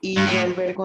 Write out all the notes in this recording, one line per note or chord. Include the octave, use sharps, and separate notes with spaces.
G2
A2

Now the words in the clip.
y lo alberga